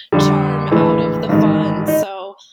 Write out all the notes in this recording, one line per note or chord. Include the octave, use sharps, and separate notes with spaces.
F2 D3 G3
A#1 A2 E3 G#3
A1 G#2 D#3
D#4